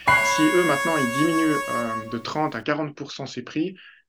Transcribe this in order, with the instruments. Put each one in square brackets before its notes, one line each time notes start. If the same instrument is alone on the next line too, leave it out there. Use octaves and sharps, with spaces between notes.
[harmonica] C#5 [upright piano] B5 F#6 C7